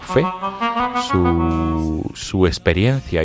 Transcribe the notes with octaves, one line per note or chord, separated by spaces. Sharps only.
F#3
F#3
G3
A#3
A#3
B3
B3
C#4
B3
F#3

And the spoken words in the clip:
fe, su, su experiencia